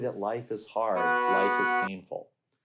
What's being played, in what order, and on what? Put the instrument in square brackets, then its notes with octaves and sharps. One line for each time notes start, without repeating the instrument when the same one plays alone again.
[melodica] B3 F#4 B4 F#5